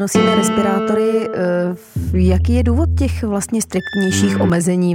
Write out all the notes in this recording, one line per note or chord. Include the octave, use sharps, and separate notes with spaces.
A3
E2
A6
G2